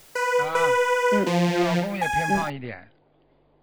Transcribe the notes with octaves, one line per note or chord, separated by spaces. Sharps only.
B4
B4
F3
G#5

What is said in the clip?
啊，嗯你老公也偏胖一点，